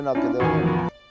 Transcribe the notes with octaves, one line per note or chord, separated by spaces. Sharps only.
C#4 D4 E4 F4
A1 E2 D#3 F#4 G#5 C#6 G#6 C7
F3 B3 A#4